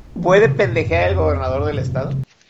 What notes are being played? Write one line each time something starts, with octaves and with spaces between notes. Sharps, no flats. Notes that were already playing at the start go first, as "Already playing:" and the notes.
E3
C#3
C3
A#2
G2
G2
E2
F2
E2
F2
G#2
A#2
C#3
C3
C3